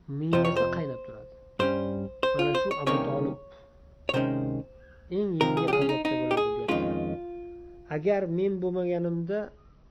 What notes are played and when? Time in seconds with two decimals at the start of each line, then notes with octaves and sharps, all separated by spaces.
0.33 F2 C3 F3 C5
0.45 C#5
0.57 C5
1.59 G2 G3 C#4 C5
2.23 C5
2.39 F4
2.55 C5
2.71 C#5
2.86 C2 C3 D#3 A#3 C#4 C#5
4.09 C#5
4.13 C3 D#3 G#3 C#4 C5
5.41 C#2 C3 F3 A#4
5.57 G#4
5.68 G4
5.73 G#4
5.81 C#4
5.89 D#4
6.05 D#4
6.31 G4
6.37 G#4
6.68 F2 D#3 G#3 C#4 F4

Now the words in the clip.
miyasi qaynab turadi. Mana shu abu tolib eng yengil azobda bo'ladi deyaptilar. Agar men bo'lmaganimda